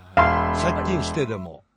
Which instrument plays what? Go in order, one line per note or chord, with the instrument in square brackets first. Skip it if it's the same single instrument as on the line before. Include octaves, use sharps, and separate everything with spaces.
[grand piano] E1 [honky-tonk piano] E5 B5 C6 [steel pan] F5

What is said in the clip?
借金してでも。